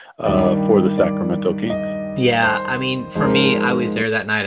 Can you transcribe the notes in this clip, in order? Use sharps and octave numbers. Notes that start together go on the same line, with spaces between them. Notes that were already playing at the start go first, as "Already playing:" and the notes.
G2 D#3 G3 D5
D5
D#5
C5
G#2 F3 G#3 C5
A#4
C5